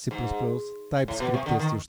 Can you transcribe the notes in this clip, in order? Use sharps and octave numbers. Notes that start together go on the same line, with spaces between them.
G#2
A2
B2
C3
D3
D#3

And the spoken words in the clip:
C++, TypeScript jest już